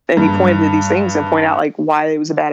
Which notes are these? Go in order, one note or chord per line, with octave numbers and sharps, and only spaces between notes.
G2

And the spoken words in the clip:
And he pointed to these things and pointed out like why it was a bad